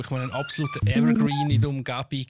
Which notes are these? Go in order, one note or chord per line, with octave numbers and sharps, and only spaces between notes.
D#6
F6
A6
D6
G#2
A#3
A3
G#5
A2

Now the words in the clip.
Ich meine, ein absoluter Evergreen in der Umgebung.